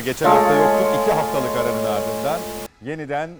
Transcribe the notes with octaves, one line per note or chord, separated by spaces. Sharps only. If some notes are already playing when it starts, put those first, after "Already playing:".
G#3 A3 F4 C#5